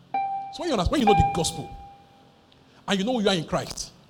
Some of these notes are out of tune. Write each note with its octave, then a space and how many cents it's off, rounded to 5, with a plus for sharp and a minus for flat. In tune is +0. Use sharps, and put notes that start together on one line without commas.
G5 +5
G5 +30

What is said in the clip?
So when you when you know the gospel and you know you are in Christ,